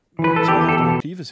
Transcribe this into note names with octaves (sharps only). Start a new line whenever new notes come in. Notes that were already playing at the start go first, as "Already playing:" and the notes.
E3
B4
A4
E2 G4
A4
B2